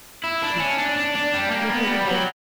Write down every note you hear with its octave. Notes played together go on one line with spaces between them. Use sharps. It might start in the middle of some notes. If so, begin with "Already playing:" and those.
E4
D4
C#4
D4
D4
D4
G3
A#3
B3
G3
F#3